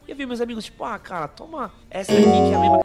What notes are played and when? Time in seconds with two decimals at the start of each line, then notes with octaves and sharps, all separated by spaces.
2.09 C2 G#2 G#3 A3 G#4
2.23 F#2 A#4 D5 F#5
2.36 C4 G#4 D5
2.54 E4 F5 G#5
2.68 F#4 C#5 E5